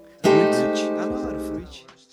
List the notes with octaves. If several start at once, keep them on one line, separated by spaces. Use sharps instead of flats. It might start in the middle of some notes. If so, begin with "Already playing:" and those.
G#3 A3 D#4 G4 C5